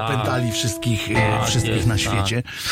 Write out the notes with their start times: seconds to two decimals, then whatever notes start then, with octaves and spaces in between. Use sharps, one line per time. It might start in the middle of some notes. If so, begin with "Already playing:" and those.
0.24 E4
1.15 D1 C2 A2 E3 C4 A5 B6 C7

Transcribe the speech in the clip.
opętali wszystkich, Tak, wszystkich jest, na tak. świecie.